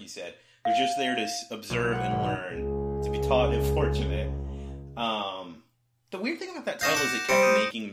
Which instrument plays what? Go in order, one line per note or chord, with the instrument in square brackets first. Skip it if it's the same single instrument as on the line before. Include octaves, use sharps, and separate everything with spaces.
[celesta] F5
[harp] B1
F#5
G#1
[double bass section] C#2 [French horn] G#4
[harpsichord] C#4 D#5 F5 [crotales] G6 A#6 E7
[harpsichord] F#5 D6 [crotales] A#6
[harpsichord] G3 C4 [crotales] C#7 D7
[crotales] D#6 G6 D#7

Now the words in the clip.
you said. They're just there to observe and learn, to be taught if fortunate. Um, the weird thing about that title is it kept making